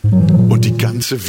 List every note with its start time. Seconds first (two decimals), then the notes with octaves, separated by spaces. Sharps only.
0.04 G#2
0.12 F#3
0.20 E3
0.29 F#3
0.37 A#2